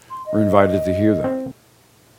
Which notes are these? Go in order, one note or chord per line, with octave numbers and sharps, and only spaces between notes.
C6
D#5
C4